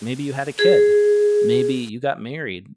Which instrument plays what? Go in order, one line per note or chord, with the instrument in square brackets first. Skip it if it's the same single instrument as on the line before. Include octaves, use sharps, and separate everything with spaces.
[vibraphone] G#4